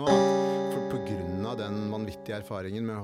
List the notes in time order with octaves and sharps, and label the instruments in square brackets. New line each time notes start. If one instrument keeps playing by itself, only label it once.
[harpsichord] C#3 G3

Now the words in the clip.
òg. At pga. den vanvittige erfaringen med